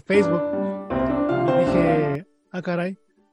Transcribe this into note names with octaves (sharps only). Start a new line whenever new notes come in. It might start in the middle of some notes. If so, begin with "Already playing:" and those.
G2 D4
G3
C2 C4
D4
C3 F3 F4 F5
C4 C5
C2 D4
F3 F4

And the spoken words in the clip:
Facebook y dije, ah, caray,